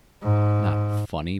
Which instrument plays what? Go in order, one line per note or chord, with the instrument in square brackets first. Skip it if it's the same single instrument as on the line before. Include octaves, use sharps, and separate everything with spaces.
[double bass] G#2